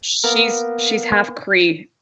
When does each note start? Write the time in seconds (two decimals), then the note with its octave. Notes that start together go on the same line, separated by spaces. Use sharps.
0.24 A#3 B3 A#4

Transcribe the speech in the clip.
She's she's half Kree.